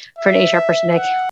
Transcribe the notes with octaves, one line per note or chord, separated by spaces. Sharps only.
E5
F#5